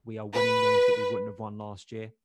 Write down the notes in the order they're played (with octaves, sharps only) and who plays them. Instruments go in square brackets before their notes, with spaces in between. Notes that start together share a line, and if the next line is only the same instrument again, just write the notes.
[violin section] B4